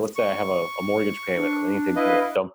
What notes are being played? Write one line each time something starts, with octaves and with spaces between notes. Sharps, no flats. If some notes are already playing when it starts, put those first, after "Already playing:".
C#6
D4
E4 B4 D#5 F5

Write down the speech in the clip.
Let's say I have a, a mortgage payment and I need to you know, dump